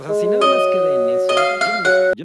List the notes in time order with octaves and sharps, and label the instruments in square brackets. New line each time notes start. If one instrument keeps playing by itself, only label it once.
[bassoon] G#3
G#3
[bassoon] F#3 [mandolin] D#5
[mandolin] D#5
F5
F5
[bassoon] F#3 [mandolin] F#5